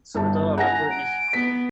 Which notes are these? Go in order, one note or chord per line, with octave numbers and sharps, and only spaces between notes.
G1 A5
F#5 G#5 A#5 A#6
D7
B3 B6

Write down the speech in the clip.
sobre todo hablando de México,